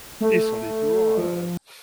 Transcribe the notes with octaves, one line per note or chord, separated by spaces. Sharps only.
A3
F3